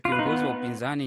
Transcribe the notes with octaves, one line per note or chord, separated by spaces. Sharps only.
F4
B4
D#4
B3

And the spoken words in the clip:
kiongozi wa upinzani